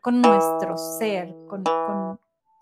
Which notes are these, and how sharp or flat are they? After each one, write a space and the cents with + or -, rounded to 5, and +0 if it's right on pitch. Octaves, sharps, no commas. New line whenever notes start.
E3 -25
E3 -10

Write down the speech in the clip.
con nuestro ser, con, con,